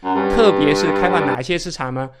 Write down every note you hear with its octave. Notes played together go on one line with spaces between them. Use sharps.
F#2
G2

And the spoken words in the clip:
特别是开放哪些市场呢？